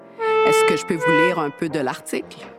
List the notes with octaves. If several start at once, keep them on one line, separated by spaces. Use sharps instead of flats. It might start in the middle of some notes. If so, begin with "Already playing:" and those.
A4
B4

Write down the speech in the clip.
Est-ce que je peux vous lire un peu de l'article?